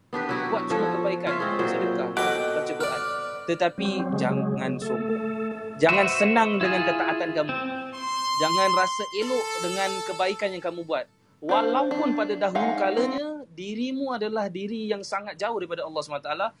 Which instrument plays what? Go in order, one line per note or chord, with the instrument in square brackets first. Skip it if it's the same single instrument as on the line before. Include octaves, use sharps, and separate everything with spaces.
[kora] B3 D4 G4 B4
F#3 E4 F#4
F3 A4 C#5
F4 C#5 E5
G#3 C4
A#2 F#3 C5
[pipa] B2 [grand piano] F#4 A4 C5 [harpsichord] D#5 G5 D6 [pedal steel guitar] F#5
[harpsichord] B4 D5 [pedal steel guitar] F6
[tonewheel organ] F#3 G3 C4
C#3 F#3 G#3
A3 A4
[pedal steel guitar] F#4 B4 C5 E5
E4 F4 G#4
C4
[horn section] C6
A4
[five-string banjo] D4 C5 F5
D4
G#3 D#4 C#5 F5 F#5
C4